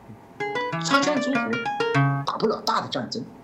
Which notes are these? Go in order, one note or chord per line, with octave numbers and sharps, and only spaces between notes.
G#4
B4
E3
C#4
F#3
D5
A#3
A#4
G#5
A#4
C#3